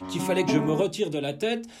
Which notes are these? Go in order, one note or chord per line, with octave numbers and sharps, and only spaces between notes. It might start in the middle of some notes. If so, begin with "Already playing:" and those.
Already playing: F#2
F#3
A3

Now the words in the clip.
qu'il fallait que je me retire de la tête,